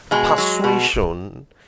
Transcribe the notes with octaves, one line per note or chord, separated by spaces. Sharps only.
B2 G#3
F#3
B2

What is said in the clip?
persuasion